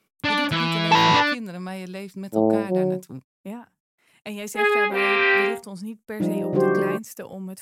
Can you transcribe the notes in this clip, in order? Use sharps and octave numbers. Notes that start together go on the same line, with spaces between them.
D4 A5
E3
A4 B4
D4
A2
F#3
G#4
A#3 C4 G4
F3 G3 D#4
D3 F#3 G3 F#4 G4 C5